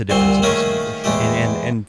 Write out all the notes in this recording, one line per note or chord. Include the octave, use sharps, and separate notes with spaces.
C2 A#2 D3 C4 C6 C#6
D#3 A3 A#3 C#4 G#4 A#4
E2 G#3 A3 G4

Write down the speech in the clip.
a difference in this series. For sure. And and and